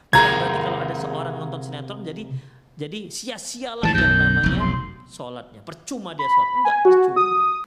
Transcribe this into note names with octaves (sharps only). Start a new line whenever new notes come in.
C3 G#4 A#4 A#5 G#6
G#2 E3 G3 A5
B1 F#2 G6
F1 B1
C6
B5
G#5
F#4
D#6